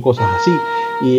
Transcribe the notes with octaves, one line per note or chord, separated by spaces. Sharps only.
A#4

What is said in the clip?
cosas así. Y